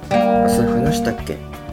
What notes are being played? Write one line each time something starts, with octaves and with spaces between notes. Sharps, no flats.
G3 A#3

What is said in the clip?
あ、それ話したっけ？